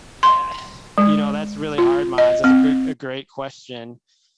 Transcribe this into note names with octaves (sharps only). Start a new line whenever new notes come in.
C6
G#3
F4
D#5
C4